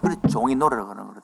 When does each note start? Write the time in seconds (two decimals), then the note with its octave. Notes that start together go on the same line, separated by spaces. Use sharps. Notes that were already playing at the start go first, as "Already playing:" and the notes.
0.03 F3 G#3 F#4 G#5 B6
0.24 D3 D#3 G#3 A3 B3 C4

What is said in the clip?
그래 종이 노래라고 그러는 거예요.